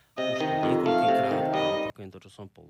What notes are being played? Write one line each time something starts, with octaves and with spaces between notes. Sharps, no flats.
C3 D#5
D#3
F2
A3 F5
C3
D#3
G3 D#5